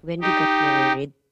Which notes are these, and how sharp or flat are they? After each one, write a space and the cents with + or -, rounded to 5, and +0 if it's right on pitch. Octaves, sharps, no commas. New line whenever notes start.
D#4 +0 G4 +0